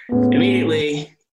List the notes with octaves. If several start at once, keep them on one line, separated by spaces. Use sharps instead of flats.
A2 G#3 B3 C#4